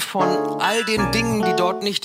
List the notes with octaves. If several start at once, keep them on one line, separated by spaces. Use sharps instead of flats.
D3 A3 D#4 F4 G#4 C#5
B5 E6 F#6 G#6 A6
B1 C#3 A#4 D5 G#5 A5
A3 F#4